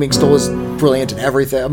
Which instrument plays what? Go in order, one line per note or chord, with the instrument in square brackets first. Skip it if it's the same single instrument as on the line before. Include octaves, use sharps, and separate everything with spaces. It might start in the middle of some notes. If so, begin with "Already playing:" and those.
[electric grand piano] F#2 C#3 F#3 [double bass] B3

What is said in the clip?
Mink Stole is brilliant in everything.